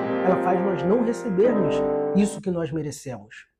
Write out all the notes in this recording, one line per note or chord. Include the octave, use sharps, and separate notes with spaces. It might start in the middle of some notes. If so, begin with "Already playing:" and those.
Already playing: A#2 F3 G#3 C4 G4
D3 G3 C4 D#4